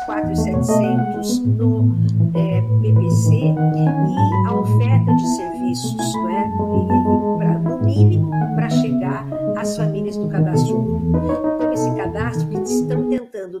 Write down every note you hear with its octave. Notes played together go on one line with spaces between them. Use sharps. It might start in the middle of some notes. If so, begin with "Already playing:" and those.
Already playing: F#5
D#4
E2
A3
B2 C#5
A3 D#5
B2 F#5
G#3 F#5
G#3
B3
A2
B3
A2
E3
A2
E3
E3 B4
A2
A2
A2
E3 B4
A2
D#3
D#3
D#3 F#5
D#3
C#4 G#5
F#3
G#2 A5
F#3 B5
G#3
A2
A2
E3
B3 A5
E4
E4 G#5
B3
B2
A3
E4 G#5
A3 B5
G#3 A5
F#2
G#3
F#2
B3 A5
G#3
G#3
E3
E4
E4
G#2
G#2
D#3
D#3
G#5
A3 F#5
D#3
B3 E5
C#3
C#3
C#3
D#4 D#5
G#3
G#3
D#3
G#3
G#3
D#3
D#3
B2 A4
A3
E2
E2
D#4 B4
D#4 C#5
D#4
D#4
B2 A4
E4
E2
B2
D#3
G#3 F#4
B3 G#4
D#3
B3 G#4